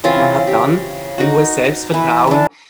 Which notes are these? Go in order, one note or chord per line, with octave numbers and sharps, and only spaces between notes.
C#3 E3 C4 F4
G4
D#4 F#4
E3 B4
E3 D4